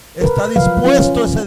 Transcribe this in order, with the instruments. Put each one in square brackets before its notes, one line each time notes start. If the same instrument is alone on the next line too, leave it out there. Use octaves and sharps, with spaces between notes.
[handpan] A#4 B4
F3 F#3 B4 F5
C#4 F4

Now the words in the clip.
Está dispuesto ese